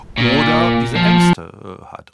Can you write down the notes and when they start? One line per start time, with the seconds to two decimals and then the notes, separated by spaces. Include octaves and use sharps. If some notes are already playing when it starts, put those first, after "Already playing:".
0.18 A#2
0.95 F3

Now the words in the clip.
oder diese Ängste äh, hat.